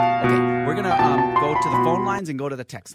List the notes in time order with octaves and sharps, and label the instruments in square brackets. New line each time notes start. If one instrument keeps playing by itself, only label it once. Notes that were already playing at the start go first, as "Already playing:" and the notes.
Already playing: [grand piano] B2 F5 A5
B2
G5
B2 A5
A5
C6
B5
B2 B5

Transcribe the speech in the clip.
Okay, we're going to um, go to the phone lines and go to the text